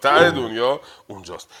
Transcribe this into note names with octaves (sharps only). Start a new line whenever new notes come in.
F4
G2 E3 G4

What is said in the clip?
ته دنیا اونجاست.